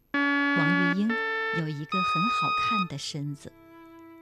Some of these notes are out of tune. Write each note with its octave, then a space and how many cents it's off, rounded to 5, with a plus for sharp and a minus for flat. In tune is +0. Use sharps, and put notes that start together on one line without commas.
C#4 +40
A4 +20
D#6 +5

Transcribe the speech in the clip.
王玉英有一个很好看的身子，